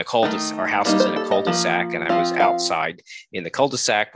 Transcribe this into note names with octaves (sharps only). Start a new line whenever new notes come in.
D#3 A3 D#4
G3 A#3 D#4
C5
A4
D#5
F3 A#3
F3 C4 F4 F5
F5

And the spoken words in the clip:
a cul-de-sac, our house is in a cul-de-sac, and I was outside in the cul-de-sac